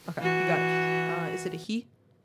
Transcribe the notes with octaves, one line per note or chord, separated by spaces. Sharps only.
E3 F#4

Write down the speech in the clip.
Okay, you got it. Uh, is it a he?